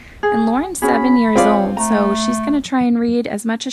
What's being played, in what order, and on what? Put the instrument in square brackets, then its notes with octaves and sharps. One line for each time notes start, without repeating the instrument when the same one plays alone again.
[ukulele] G#4
[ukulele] C#4 F#4 G#4 [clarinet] B5
[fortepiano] C4 F4 D5 [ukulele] G#4 C#5
[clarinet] A3 [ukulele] A#5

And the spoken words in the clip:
And Lauren's seven years old, so she's going to try and read as much as